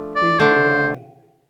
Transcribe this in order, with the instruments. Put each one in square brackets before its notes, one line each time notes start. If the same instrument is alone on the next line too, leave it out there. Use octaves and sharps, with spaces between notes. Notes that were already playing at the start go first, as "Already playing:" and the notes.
Already playing: [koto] F3 A3 D4
[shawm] D5
[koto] D3 A3 D4 [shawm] C5